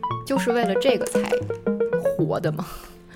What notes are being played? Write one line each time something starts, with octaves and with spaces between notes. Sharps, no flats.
B5
A#2 C#6
F#3 A#5
F#5
F#3 F5
B4
A#3 B4
B4
G#3 B4
B4
G#2
A#4
G#3 A#4
A#4
F3 B4
C#5
D#3
D#3